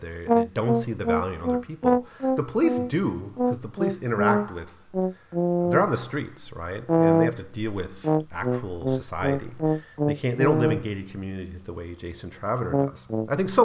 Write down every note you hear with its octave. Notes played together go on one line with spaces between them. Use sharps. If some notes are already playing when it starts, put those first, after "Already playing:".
A#3
A#3
A#3
B3
B3
C4
B3
B3
G3
G#3
F#3
F3
E3
D#3
B2
C3
C#3
D#3
D3
D#3
C#3
A2